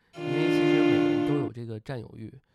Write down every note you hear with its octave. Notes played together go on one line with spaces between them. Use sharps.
D#3 D4 F4